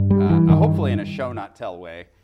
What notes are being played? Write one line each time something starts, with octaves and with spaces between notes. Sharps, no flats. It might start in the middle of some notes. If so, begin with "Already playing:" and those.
Already playing: G2
G3
E3
G2 D#3